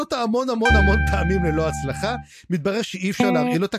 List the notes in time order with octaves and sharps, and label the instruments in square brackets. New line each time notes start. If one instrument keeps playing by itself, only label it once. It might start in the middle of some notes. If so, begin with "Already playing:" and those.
[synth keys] D2 G5
[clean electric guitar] B3